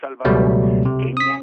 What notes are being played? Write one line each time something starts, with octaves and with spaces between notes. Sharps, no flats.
C#2 B2 F#3 G3 A3 B3
C3
D#6 B6